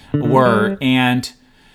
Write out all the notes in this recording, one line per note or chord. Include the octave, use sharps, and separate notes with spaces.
D3
D3
A3
G3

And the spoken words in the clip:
were? And